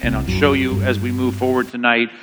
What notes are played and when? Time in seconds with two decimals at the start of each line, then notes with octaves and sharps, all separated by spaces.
0.03 C2
0.28 F#2
0.71 G2